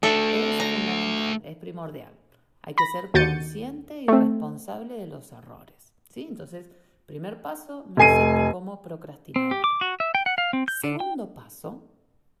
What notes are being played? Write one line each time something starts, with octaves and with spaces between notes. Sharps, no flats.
A3 D4 A4 E5
A#5
B5 A#6
D#2 F#4 G6 A6 C#7 D#7
A3 C4
F1 A3 G#5 C7 D#7
C4
G4
D6
F#4
E5
G5
F#5
F5
C4
G6
D3
G5